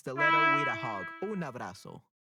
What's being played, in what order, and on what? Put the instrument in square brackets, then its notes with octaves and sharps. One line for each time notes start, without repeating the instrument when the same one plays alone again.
[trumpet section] E4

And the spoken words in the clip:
the letter with a hug. Un abrazo.